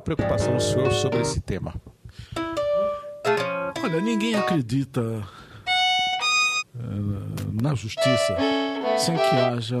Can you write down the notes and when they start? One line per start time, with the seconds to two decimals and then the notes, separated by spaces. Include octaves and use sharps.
0.19 F2 G#2 G#3 D5
0.40 F#2 D#3
0.85 F#4
1.12 C3 D#3 A#4
2.36 E4
2.57 D5
3.25 A3 F4 G#4 E5
3.37 F3 C#4
3.76 E4
4.34 D#4 F#4
5.67 F#5
6.21 D#6
7.97 D5 E5
8.36 C#4 A4
8.83 A3 B3
9.14 G4 E5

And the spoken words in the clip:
preocupação do senhor sobre esse tema? Olha, ninguém acredita eh, na justiça sem que haja